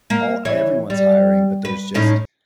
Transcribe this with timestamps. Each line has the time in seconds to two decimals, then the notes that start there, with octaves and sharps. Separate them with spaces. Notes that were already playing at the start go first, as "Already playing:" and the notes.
0.10 A#3
0.45 E3 C#5
0.90 G3
1.65 B4
1.94 A2 C#4 D#4